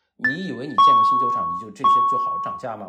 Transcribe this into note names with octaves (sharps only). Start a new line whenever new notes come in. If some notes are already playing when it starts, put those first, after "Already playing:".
A6
C#6
C#6